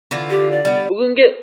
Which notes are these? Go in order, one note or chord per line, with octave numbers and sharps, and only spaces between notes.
D3 E3 F4
G4
D5
G3 B3